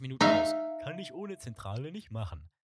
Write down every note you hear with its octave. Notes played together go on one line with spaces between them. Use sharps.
D#4 E5 F5